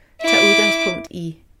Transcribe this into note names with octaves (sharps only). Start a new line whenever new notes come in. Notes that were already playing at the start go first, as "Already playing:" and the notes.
E4 D6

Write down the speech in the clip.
tager udgangspunkt i,